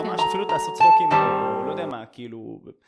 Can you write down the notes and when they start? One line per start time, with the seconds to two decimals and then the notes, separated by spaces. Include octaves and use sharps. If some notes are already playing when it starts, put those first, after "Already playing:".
Already playing: F#3 A3
0.19 A#5
0.49 A#5
0.80 A5
1.10 G#2 D#3 G3 C4 A5